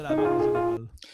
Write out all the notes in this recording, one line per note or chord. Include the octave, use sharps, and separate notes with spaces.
D#4
G#4
F4
G#4
F4